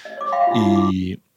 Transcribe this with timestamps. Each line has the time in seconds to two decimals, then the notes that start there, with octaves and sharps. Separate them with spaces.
0.05 D#5
0.18 C#5 D6
0.32 E5 F5 G5 B5 C6
0.47 D#4 F4
0.61 E4
0.76 D6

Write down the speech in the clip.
Y